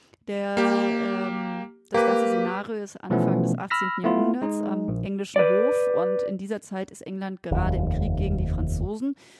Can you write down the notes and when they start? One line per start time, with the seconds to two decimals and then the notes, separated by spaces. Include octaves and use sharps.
0.57 A#3 G4
1.94 A#3 G4 B4
3.10 B2 E3 F3 A3 B3 C#4
3.70 B5 E6 F6 A#6 B6
4.04 A3 B3 E4 F4
4.42 G#3 D#4
4.88 A#1
5.36 B4 D5
7.51 F1 D#2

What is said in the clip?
Der ähm, das ganze Szenario ist Anfang des 18. Jahrhunderts am englischen Hof und in dieser Zeit ist England gerade im Krieg gegen die Franzosen.